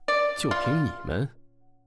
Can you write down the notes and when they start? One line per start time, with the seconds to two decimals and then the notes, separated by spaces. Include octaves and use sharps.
0.08 D5
0.51 F4